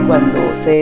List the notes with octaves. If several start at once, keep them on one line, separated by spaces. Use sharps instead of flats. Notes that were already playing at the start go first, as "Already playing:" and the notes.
Already playing: C3 G3 C4 D#4 F4
F4 G#4
F4 G#4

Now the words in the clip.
cuando se